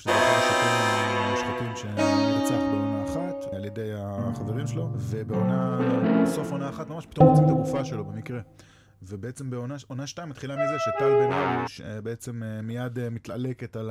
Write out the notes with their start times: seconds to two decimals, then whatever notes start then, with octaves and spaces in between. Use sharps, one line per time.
0.08 B2 C4 D#4 F4 C#5 E5
1.97 C#4 D#4
4.18 C#2 A#2
5.33 F#3 A4 C5
5.79 C4 A4 B4 C5
6.02 F3 A3 C#4 E4 A4 A#4
7.20 D#3 E3 C4
10.56 E5
10.94 G#4
11.29 F#2